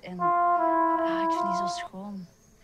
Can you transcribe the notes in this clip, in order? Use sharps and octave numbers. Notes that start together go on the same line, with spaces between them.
F4
E4
E4
F4